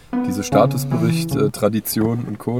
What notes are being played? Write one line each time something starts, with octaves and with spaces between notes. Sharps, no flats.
B3
C#3
E3
C#3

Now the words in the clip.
diese Statusbericht-Tradition und Co.